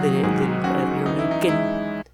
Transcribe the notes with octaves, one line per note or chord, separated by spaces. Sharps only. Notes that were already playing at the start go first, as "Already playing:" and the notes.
Already playing: D#3 F#3 F#4 G#4
G#2 G#4
C#4 F#4
E3 D#4
E4
D#4
G#3 E4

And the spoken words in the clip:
del río Neuquén,